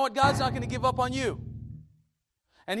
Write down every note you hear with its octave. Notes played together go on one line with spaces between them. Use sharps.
G#1 D#2 A#2 C#3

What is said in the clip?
what? God's not going to give up on you. And